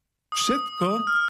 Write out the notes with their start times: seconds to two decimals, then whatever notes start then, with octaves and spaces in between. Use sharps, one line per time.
0.32 D#6
1.07 F6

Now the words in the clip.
všetko,